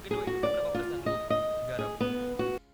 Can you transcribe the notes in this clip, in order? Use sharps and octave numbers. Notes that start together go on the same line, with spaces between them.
G#4
F#4
D5
F4
D#5
D#5
G#4
B3
F#4